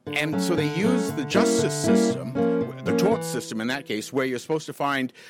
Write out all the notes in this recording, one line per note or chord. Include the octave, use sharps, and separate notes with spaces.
D3
F#3 A3 C#4
D3
F#3 A3 C#4
D3
G3 A#3 C#4 E4
D3
G3 A#3 C#4 E4
C3
F3 A#3 C#4
C3
F3 A#3 C#4
E3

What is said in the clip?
and so they use the justice system, the tort system in that case, where you're supposed to find